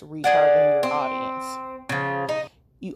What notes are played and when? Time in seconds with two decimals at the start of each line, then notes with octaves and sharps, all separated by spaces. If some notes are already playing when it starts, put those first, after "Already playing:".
0.24 G#4 D5 F#5
0.83 C4
1.89 C#3 F3
2.29 D#4